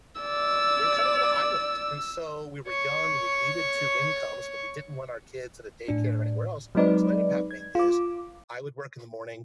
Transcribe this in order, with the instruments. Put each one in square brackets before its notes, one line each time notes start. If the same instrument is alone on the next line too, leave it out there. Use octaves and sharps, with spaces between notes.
[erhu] D5 [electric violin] E6
[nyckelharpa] C#5 C#6
[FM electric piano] A2 D4
F#3 G#3 C4 D#4 B4 D5
G#6
F4 D6